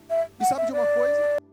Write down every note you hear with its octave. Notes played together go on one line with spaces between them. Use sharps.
E5
F#5
E5
D5